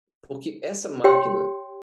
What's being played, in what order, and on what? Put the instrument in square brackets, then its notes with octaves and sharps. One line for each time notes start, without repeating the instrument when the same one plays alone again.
[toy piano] G4 C#5 G5 C6